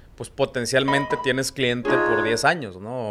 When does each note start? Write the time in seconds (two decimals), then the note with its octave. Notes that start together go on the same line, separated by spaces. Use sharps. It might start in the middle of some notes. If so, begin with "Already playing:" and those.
0.88 D#5 B5
1.10 B5
1.85 D4 D#4 F4 G#4 C#5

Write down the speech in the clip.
pues potencialmente tienes cliente por 10 años, ¿no?